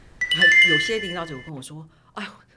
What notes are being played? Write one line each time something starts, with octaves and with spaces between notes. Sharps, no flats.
B6
F#7
A6
C7
F#7